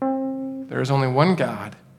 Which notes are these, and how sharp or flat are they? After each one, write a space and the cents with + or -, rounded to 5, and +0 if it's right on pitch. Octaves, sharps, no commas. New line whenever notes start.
C4 +30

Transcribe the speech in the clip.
There is only one God